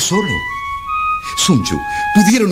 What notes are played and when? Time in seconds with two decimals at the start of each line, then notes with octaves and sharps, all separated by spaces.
0.12 B5
0.50 C#6
0.88 D#6
1.25 C#6
1.63 G#5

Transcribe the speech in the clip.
solo? Sunchu, ¿pudieron